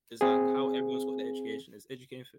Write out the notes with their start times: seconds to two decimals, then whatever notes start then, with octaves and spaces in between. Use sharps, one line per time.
0.21 C4 G#4